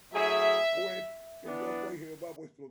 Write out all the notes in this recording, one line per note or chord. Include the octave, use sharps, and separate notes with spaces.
F#3 A3 E4 G#4 E5
E3 B3 D4